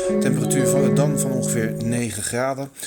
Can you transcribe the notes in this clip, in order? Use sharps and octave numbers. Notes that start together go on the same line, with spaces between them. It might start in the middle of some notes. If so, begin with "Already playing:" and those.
Already playing: F#4 C#5
G#3
D#3
F#4
C#5
G#3
D#3